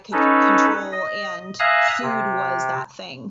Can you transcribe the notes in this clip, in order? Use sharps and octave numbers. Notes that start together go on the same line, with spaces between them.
C#4 D#4 A4 B4
D#5
E5 F5 G#5 A#5 D#6 F#6
C3